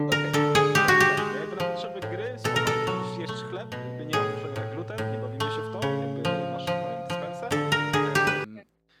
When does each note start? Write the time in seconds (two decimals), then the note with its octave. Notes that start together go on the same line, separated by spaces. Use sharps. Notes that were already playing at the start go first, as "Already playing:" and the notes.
Already playing: D3
0.12 A#4
0.33 D3 A4
0.55 G#4
0.75 G#3 G4
0.88 F#4
1.00 G4
1.17 G#3
1.60 F3
2.02 A2
2.44 B2 A4
2.56 A#4
2.67 A4
2.87 F#3
3.29 A3
3.72 B2
4.13 A2 G#4
4.56 A2
4.98 A2
5.40 A3
5.82 C#3
6.25 F3
6.67 F3
7.10 F3
7.51 D3 A4
7.72 A#4
7.93 D3 G#4
8.15 G4
8.27 B4